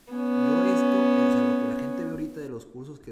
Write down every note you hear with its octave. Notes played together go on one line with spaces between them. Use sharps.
B3 C#4